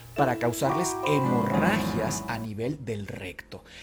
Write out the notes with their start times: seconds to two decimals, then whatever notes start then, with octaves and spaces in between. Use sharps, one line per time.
0.16 E4 A4 E5 E7
0.66 E4 F#4 G5 A#5 D6
1.03 C5 B5 E6
1.24 F3 G#3 D4 B4
1.52 G#1 E2 F3 F#3 G#3 C#4 D#4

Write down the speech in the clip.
para causarles hemorragias a nivel del recto.